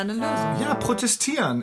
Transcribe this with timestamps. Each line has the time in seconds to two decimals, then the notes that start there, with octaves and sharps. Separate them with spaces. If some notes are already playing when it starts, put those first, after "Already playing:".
0.20 A2 A3
0.67 G3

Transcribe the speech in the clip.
eine Lösung. Ja, protestieren.